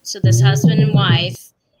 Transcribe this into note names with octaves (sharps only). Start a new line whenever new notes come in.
A2
A#2
C3
C#3
D#3
C#3
C3
A#2